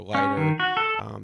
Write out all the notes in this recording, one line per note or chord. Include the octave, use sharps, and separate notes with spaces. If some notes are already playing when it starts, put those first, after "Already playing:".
C#4
D#3
F#4
A4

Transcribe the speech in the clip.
lighter. Um,